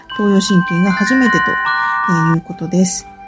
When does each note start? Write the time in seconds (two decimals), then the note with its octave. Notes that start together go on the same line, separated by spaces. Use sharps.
0.10 C6 G6 F#7
0.48 C6 G6 F#7
0.68 D7
0.87 C6 F#6 C7
0.97 A6
1.07 A#6
1.26 C6 F#6 A#6
1.65 A#5 D6 F#6
2.04 A#5 D6 F#6